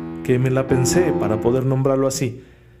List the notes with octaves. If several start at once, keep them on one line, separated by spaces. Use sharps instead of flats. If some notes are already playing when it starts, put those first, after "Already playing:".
Already playing: E2 E3
F2 F3
E3
F2 F3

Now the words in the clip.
que me la pensé para poder nombrarlo así,